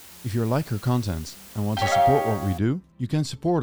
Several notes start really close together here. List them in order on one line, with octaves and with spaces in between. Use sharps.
G4 C#5 D#4 F5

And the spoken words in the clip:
If you like our content and want to support what we do, you can support